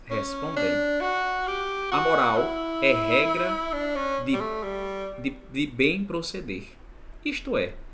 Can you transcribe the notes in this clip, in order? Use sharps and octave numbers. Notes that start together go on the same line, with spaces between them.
C#4
D4
F#4
G4
F#4
E4
D4
C#4
G3
A3
G3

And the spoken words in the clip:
respondem: a moral é regra de, de, de bem proceder, isto é,